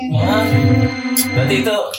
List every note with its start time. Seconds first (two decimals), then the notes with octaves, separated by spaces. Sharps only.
0.17 G2 B3 C4 C7
1.19 G2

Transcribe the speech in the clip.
ya kan? Oke. Berarti itu,